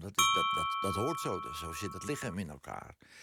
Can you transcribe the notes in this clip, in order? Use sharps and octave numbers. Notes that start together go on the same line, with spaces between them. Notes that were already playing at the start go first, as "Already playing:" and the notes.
C#6 E6 D7 G7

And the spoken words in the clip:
Dat, is, dat, dat, dat hoort zo. Zo zit het lichaam in elkaar.